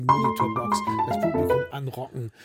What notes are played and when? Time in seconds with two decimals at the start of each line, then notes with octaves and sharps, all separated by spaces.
0.09 C6
0.17 A3
0.24 C6
0.40 A2 C6
0.56 D6
0.63 G#3
0.72 C6
0.87 A2 B5
0.99 A5
1.10 G#3 F5
1.23 E5
1.34 F2 A4
1.50 B4